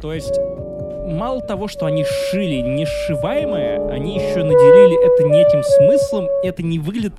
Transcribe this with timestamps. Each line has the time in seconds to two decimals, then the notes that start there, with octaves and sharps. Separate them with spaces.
0.17 E2 C#3 F#3 C#5
0.58 D5
1.75 C#5
2.54 D5
3.33 D2 D3 G#3
4.11 C#5
4.50 B4
4.89 B4
5.29 D5
5.69 C#5
6.08 C#5